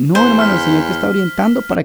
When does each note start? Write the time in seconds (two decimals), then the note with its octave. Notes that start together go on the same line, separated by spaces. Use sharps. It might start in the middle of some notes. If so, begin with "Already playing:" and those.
0.15 E2 C5
0.39 F6 B6